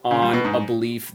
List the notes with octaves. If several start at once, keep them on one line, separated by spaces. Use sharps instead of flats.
C#3
G3
B2
G#2